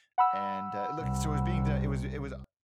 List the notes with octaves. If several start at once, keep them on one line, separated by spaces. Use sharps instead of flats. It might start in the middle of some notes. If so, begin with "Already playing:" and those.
F#5 B5 E6
C2